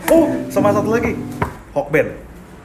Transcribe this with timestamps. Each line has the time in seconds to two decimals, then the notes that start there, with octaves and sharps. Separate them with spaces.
0.13 B1 C3 D5
0.57 G#2 B2 D3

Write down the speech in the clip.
Oh, sama satu lagi, Hokben.